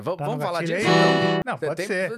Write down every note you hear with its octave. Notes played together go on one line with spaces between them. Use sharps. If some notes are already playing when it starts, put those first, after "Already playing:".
E3 G3 F#4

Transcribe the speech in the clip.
V- Tá vamos falar disso aí? então? Não, pode ser.